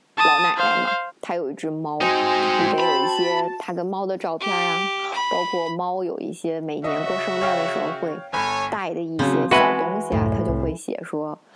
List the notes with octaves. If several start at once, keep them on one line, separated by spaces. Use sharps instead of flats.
A5 D#6
C5 F5
G#3 C4 D#4 F#4 G#5
A5 B5
G4
B5
C#3 F#4 D#5 E5
C#5 F5 G5
G1 A4 C#5 G#5 B5
C#3 F3 F#3 B3 C4
E3 G#3 F#4 B4 E5 A5
C#2 F#2 A2
C2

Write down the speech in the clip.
老奶奶嘛，她有一只猫，里边有一些他跟猫的照片啊，包括猫有一些每年过圣诞的时候会。带的一些小东西啊，他就会写说